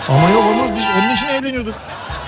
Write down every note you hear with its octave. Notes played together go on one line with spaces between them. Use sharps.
E4 F4 G4 G#4 B4 F5
G5 A5 B5 F6 B6